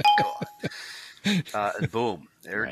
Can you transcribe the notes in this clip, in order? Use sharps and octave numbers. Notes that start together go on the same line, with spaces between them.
G#5 G7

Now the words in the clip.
God. Uh, and boom, there Right.